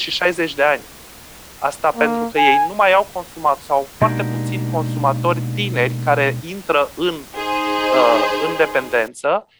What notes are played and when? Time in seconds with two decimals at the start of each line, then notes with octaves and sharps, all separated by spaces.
1.96 A#3
2.37 G#5
4.01 B2 G#3 A#3 D4 D#4 G4
7.35 D#4 G#4 C5